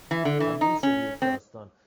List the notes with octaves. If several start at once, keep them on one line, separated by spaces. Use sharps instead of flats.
E3
D3
E3
D#4
C#4
C4